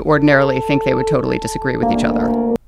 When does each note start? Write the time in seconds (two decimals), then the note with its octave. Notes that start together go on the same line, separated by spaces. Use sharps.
0.16 A4
1.83 D2 A#3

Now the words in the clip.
ordinarily think they would totally disagree with each other.